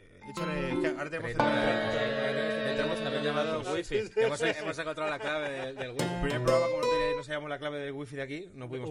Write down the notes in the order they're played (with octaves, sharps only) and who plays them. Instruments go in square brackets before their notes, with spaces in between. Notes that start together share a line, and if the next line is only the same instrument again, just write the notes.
[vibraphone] G#3 A5
[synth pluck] F3 C6 E6
[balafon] C4 D4 F4 [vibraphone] F#4
[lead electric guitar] A3 [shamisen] D4 [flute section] C#5 D#5
[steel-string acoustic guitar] F3
B2
C5
B4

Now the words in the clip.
Échale, es que ahora tenemos 30, central de datos. sí, ahora tenemos central de Tenemos datos también central de llamado datos. wifi. hemos, hemos encontrado la clave del, del wifi. Primer programa, como no, tené- no sabíamos la clave del wifi de aquí, no pudimos